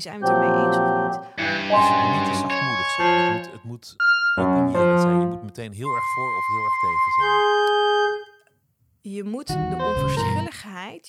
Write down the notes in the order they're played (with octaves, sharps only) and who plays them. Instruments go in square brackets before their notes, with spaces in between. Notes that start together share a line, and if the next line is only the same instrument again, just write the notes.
[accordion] A#2 F3 F#3 C4 G4 G6
[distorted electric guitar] G2 [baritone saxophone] E3
[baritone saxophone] F#2 [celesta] D#5 G#5 C6
[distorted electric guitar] C#5
[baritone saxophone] F3
[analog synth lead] F6
F#2
F3
[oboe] C6
[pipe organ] G#4 G6
[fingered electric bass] D#3 G3 [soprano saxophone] F#4
[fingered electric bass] E2
[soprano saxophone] C5
[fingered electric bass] D#1 C#2 C#3
[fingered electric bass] G2 B2 E3 [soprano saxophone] A#4